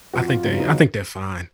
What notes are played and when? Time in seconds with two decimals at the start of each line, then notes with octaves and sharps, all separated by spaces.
0.13 F2 F#4
0.28 F4
0.43 C#3 F#3 B3 D#4
0.60 D#4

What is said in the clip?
I think they. I think they're fine.